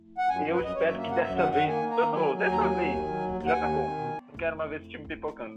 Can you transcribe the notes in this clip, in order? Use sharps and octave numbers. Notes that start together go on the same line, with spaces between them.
F#5
F#2 G#5
F#2
B4
F#2 D#5
F#2 C#5
E5
A#3
E5
F#2 F#5
F#2 E5
D#3 F#5
D#3 F#5
A#3 G#5
A#3
A#5
D#3
F#3 G#5
F#3
G#5
D#2
A#5
F#3 G#5
D#2
D#3
F#3
D#2
D#2
F#5
D#2 G#5
D#3
D#3
B2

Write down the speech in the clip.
Eu espero que dessa vez, pessoal, dessa vez já tá bom. Não quero mais ver esse time pipocando.